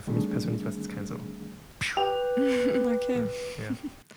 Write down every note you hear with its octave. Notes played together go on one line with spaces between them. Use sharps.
D#3 G3 A3 C4 D4 G#4
G4 B4 G5 F7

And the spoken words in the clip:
für mich persönlich war es jetzt kein so. Okay. Ja.